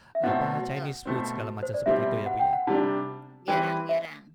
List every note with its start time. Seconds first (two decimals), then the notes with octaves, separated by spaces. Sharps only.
0.15 E5
0.23 B2 F#3 A3 C4 F#5
1.05 B2 A3 C4
1.63 C5
1.74 D5
1.86 B2 G3 C4 E5
2.26 F#5
2.40 G5
2.53 F#5
2.67 C3 G3 D4 A5
3.48 E3 G3 C4 E4 B4 G5
3.89 E5